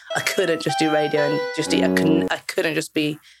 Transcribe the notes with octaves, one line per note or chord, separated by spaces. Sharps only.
E5
G5
B4
F#2 C#4